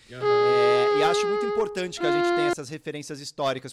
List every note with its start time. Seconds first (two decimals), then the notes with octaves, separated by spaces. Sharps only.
0.23 G#4
2.00 F4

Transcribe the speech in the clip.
Uhum. É, e acho muito importante que a gente tenha essas referências históricas.